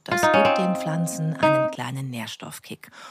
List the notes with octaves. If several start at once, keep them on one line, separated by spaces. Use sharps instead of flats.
F4
D#4
C#4
C4
D#4